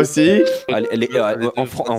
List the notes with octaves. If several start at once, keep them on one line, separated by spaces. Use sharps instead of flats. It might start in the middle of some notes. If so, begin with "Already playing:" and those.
C5
C#5
C5
A#4
G#4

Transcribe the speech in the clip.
aussi. Euh, en, Fran- en.